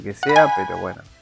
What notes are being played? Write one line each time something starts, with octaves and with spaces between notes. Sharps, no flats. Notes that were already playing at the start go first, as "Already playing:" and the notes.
F#5
B5
G#5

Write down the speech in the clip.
que sea, pero bueno,